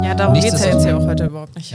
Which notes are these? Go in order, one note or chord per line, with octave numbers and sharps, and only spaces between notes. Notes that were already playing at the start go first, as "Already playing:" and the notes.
Already playing: F#2 F#5
E5
C#5
E2 D#3 D#5